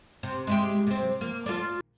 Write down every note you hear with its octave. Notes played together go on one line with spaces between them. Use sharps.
C3
G#3 E4 G4
C3 C4
A#3
F4 A4 D5